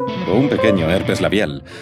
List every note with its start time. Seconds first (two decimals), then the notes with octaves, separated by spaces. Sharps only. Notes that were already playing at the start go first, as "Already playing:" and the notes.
Already playing: B4
0.08 A3
0.17 F#3
0.24 E3
0.33 C3
0.41 B2
0.49 A2
0.58 G2 C5
0.67 D5
0.76 A2
0.83 G2 D5
0.92 A2
1.04 B2
1.14 A2